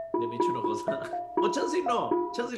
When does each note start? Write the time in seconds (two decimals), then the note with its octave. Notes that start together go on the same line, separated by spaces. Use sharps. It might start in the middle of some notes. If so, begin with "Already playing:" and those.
Already playing: E5
0.14 F4
0.40 F4
0.64 F4
0.88 E5
1.13 F5
1.37 F4
1.62 F4
1.86 F5
2.11 F4